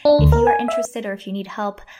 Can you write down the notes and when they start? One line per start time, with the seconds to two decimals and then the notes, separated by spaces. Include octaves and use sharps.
0.05 D4
0.19 D2
0.32 A#4
0.47 G#5
0.68 E5